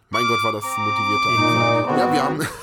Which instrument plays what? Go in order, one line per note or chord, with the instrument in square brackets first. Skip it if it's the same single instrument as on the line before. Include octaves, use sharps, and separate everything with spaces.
[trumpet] D6 [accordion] F6
[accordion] C4 A#5 [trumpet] D6
[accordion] A#2 D#4
B3 C4 F#4